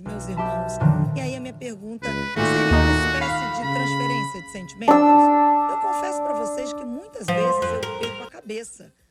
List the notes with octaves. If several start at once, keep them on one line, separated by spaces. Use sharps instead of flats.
B1
G4 E5 A5 B5
F2 A#2 D3 D#3 F3 F#3
C#2 B4
A#2 D#3 A3 F#4
D#2 D#4
F5 B5
C#3 B5
D4 E6
F3
F2
A#4
A#4